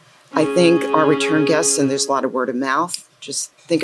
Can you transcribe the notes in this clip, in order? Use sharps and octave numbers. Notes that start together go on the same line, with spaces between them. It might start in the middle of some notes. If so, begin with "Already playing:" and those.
C#4 G#4